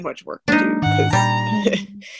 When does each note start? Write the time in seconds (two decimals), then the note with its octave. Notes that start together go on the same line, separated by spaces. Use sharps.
0.48 F#3 G#3 A#3 D4 D#4
0.82 G#2 D#3 F#5
1.13 A#2 G3 A#5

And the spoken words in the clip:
much work to do because, mm-hmm.